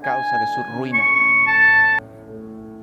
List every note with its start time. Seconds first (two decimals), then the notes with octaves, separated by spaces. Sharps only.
0.04 G#5
0.94 C#6
1.47 A5